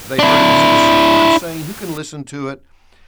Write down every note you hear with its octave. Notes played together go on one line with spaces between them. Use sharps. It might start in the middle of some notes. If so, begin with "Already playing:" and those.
D4 E4